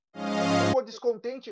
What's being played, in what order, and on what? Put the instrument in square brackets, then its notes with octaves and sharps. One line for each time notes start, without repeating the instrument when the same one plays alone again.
[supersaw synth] G#2 F3 G#3 C#4 D#5 F5